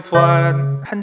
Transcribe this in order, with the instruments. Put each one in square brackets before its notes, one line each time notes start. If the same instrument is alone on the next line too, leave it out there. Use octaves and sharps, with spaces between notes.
[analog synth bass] C#3 [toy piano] C#5 E5 D6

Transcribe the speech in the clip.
부활한 한